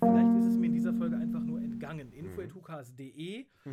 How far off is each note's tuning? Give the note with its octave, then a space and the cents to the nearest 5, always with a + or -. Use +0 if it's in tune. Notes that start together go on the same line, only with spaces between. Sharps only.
F#3 +40 A#3 -10